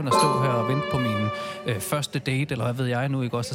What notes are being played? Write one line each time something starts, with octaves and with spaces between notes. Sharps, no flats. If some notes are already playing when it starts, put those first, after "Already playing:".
F#3 G3 A3 A#4 C#5 D5 A5 C6